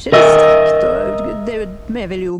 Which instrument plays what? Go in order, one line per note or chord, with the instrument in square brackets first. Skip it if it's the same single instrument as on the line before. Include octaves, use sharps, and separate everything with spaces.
[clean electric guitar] A#4 D#5 E5